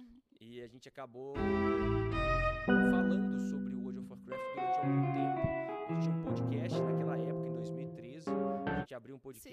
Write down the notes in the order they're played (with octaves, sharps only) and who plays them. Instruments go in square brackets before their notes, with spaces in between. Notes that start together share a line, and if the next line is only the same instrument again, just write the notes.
[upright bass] F2 G#3 [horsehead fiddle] E4 G4
[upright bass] A1
[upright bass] F1 C#4 [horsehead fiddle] D#5
[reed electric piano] C2 G3 B3 F#6
[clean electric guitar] C5
F#4
C#3
F4
F#4
E4
G#4
E3
[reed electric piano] A#2 C4
D#3 E3 E4 F4 G4 C5
G3 C#4 G#4 C#5 F5
C#2 F3 D4 A4 F#5 G6